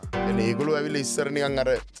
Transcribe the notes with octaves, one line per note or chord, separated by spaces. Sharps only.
A#2 G3 B3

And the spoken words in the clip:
කැන ඒගොලු ඇවිල ඉස්සරනිකන් අර